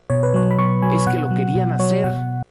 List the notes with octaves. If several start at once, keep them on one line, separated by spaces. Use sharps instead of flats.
B2 C#5
B4
F#3 C#5
B5
B2 C#6
F#3 G#5
B2 F#5
F#3
B2
F#3 C#5
B2 F#5